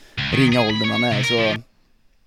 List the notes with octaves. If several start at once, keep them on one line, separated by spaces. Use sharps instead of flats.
C#2
D#3
G#4
B5
C#5
C3
A#4
F3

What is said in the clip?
ringa åldern han är i. Så